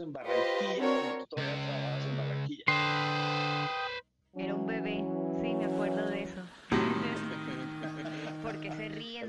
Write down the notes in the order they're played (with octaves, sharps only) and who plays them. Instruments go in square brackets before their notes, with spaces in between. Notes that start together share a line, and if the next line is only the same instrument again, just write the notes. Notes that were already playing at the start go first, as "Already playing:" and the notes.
[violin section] F4 G4 B4 C5 D#5
C4 D4 F#4 A#4 C#5
[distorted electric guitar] C#2
[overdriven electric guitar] D3 [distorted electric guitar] B4 C5 [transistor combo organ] G5 D#6 [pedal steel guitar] C6
[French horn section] E3 F#3 C#4
[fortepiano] A2 C3 F#3 [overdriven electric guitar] D#3